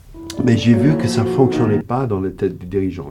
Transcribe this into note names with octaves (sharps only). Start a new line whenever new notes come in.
E4
D5
A4
F#3 A#3
E3 A4
F3
F#4
D#4
D#3 A#3